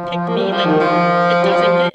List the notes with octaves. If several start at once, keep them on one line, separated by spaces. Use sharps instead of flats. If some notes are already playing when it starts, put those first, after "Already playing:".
Already playing: F3
A#3
G3
F3
D#3
F3
G3
F3